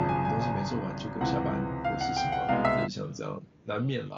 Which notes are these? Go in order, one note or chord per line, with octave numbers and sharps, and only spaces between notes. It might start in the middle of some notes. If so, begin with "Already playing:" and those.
Already playing: G#1 F#2 C#3 F3 A5
G#5
G#5
G#5
C#2 C3 E3 F#5
F5
F#5
G5
F#5
C2 B2 G#3 F5
E5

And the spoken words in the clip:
你东西没做完就给我下班或是什么，就是像这样难免啦。